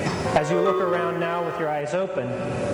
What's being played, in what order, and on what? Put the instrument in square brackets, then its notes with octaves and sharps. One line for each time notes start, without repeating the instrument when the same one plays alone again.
[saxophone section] F#4 A#4 C5
[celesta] A4 D5
F#4 C#6 D#6
[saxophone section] A2 D#5
G#4 D#5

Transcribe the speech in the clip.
As you look around now with your eyes open,